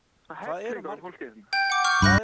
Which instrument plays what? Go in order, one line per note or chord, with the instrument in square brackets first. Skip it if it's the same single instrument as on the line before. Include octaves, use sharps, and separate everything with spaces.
[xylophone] G5 G6
F#5 D6
C#6 F6 G6
[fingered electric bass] G2 [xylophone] B5 F#6 A#6